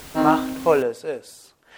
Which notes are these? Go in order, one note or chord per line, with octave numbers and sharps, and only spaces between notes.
D#3 C4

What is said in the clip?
Machtvolles ist.